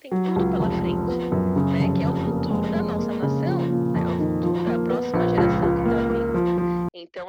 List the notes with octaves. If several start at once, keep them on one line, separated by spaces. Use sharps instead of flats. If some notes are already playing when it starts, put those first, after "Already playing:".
F#3
C#2
F1
F3
B3
F#2
C#3
F1
F1
A#3
G#3
G#3
A#3
C#3
F3
A#2
F2
D#3
F3
A#3
B3
A#1
C#2
C#2
A#3
A#3
F3
F3